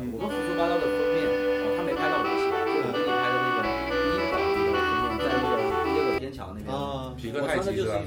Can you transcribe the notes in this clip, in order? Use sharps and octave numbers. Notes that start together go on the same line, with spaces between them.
C#4
B3 D4
E4
D4 F#4
E4 G4
F#4 A4
E4 G4
B3 D4
D4 F#4
C#4 E4
E4
B3 D4
C#4 E4
F#4
E4 G4
E4 G4
E4
D4 F#4
D4
E4
B3 D4
D4 F#4
F#4 A4
E4 G4
F#4 A4
E4 G4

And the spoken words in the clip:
嗯我们胡说八道的封面，哦，他没拍到我的鞋啊，就我跟你拍的那个第一稿的那个封面，在那个东街口天桥那边，啊，匹克太我穿的就是是一？